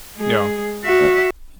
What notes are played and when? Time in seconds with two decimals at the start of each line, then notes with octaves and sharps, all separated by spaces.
0.17 G#3 G#4
0.84 F#4 E5